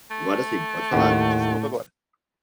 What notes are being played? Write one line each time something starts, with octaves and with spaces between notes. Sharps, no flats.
A3
D#2 A2 F#5 C#6